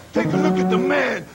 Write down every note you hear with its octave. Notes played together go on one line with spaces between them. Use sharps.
A3
D#3
F#3